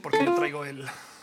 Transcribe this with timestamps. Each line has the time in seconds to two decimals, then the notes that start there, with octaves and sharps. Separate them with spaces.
0.13 A4
0.20 C#4
0.27 F4